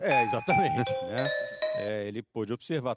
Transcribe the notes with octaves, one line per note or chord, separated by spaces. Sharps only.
G#5
G5
C5
D#5
D5
D#5